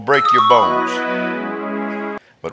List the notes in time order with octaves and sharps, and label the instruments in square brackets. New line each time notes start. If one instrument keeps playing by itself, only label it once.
[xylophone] E6
D#6
C#6
[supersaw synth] F#3 B3 E4 B4 D#5 [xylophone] B5
[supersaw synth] G#3 C#4 E4 G#4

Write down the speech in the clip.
break your bones, but